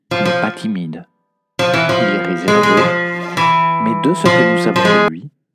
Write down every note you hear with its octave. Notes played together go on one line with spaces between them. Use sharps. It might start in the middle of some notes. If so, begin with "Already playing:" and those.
F3
F3
F3
E3
F3
G#3
G#3
F3
E3
F3
F3
G#3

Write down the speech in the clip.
mais pas timide. Il est réservé, mais de ce que nous savons de lui,